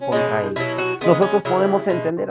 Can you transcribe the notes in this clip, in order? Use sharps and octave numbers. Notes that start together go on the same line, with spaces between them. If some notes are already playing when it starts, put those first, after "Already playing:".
Already playing: C#4
B2 G#3
B2 F#3 E4
F#4
C#3 G#3 B3
C#4
C#3 F#3 E4
B2 G#3